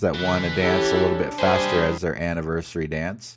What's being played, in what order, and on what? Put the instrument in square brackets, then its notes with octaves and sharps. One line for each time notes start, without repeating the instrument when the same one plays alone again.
[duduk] D3 [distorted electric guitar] E3
[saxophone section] C#4 A4 [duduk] E4 [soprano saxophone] G4
[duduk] D4
[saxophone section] G3 G#3 C5 [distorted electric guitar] G4 D#5 [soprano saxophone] G#5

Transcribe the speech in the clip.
that want to dance a little bit faster as their anniversary dance.